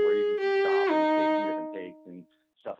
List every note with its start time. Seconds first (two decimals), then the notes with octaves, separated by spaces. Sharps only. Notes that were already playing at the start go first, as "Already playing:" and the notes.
Already playing: G#4
0.41 G4
0.90 D#4